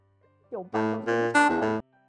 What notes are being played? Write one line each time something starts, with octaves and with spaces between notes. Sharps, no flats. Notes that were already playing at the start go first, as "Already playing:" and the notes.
A2
A#2
D4
E2
A2